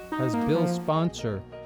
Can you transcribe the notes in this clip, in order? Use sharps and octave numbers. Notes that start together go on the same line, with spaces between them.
D#4
A#3
F3